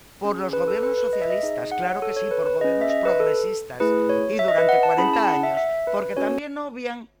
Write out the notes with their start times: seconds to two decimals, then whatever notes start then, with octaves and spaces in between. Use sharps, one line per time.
0.24 C#4 G#4
0.53 B4
0.68 A4
0.83 B4
0.98 B4
1.13 D#5
1.22 E5
1.30 D#5
1.43 D#4 G#4
1.71 F#5
1.87 C#5
2.02 A4
2.17 C#5
2.31 B4
2.46 B4
2.61 G#4 D#5
2.64 C#4
2.81 E5
2.90 D#5
3.05 B4
3.20 A4
3.80 A3 E4 G#4 B4
4.09 C#5
4.39 E5
4.48 D#5
4.58 B4
4.69 F#5
4.83 A5
4.98 C#4 E4 G#4 B5
5.13 A5
5.28 F#5
5.43 E5
5.57 E5
5.87 B4
6.17 C#4 F#4 A4 C#5